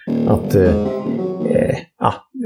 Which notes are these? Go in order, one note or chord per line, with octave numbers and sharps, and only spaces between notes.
D#1
G1
G#2
C3
D#1
F#3
D#2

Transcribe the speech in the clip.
att... Eh, eh, ja,